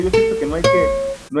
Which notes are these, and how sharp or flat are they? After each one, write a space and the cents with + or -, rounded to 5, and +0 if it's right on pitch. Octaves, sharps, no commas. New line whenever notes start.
A4 +35
C#5 -30